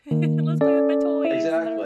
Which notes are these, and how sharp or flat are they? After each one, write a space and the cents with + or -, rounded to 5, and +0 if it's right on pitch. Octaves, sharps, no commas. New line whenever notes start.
D#3 +0 A#3 +0
C#4 +0 A4 +0 D5 +0
E4 -5 E5 -10